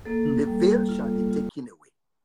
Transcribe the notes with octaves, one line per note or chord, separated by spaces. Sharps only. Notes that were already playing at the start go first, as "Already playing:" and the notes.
A#3 A4
G3
F4
F4